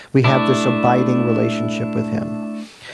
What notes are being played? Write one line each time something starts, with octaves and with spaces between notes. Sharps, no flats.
A3 D4 E4